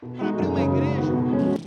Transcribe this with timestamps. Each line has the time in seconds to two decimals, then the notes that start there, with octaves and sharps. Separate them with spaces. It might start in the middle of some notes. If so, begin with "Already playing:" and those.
0.02 B2
0.21 G#3 D#4 F#4
0.39 F#2
0.57 C#3 F#3 D#4
0.77 G#2
0.95 D#3 B3 F#4
1.14 B2
1.32 G#3 C#4 F#4